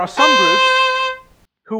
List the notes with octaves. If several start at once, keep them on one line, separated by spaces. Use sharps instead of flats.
C5